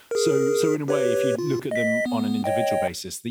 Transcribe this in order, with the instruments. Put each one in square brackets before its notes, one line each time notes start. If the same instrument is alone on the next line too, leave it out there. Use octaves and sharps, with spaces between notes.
[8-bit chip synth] G#4 A#4
G4 B4 C#5
F4
D#5 B6
B3
C#5 D#5 G5